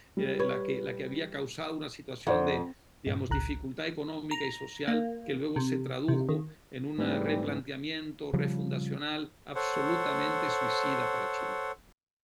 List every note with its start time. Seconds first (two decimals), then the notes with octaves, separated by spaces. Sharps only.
0.17 G3
0.39 B4 C#5
2.27 F2 C5 D5 F#5
3.07 G2 A#2
3.30 G#1 C#2 A#5 F#6
4.31 A#5
4.88 A#3
5.56 C3
6.08 C3
6.29 D#3
6.98 G#2 E3 G3 A3 C4 D#4
8.33 C#3 F3 G3
9.55 A4 C5 C#5 F#5